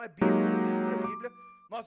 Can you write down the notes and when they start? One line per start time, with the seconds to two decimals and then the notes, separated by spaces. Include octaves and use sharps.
0.21 F#3 G#3 A#3 D#4 F#4 G4
1.04 D6